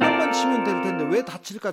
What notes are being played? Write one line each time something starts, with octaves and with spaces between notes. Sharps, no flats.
C4 F4 A4 A#4 D5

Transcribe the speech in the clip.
명만 치면 될 텐데 왜다 칠까